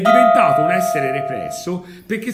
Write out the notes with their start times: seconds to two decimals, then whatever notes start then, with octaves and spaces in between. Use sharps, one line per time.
0.05 E5 F5 D#6 F6